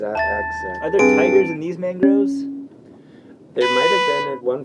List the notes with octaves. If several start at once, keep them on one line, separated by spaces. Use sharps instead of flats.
D#2 E5 A5 A6
G2 C4 G#4 D7
C#4
B4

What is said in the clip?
Exa- exactly. Are there tigers in these mangroves? There might have been at one.